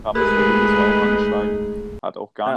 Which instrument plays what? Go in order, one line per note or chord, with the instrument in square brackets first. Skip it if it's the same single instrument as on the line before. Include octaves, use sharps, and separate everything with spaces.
[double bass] G#3 A3 [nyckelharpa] D#4 G#4 [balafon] G4 A#4 [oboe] B4